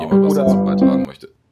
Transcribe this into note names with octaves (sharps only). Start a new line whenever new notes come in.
G3
G1
C4